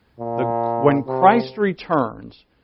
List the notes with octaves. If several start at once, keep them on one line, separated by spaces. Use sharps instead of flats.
A#2
C3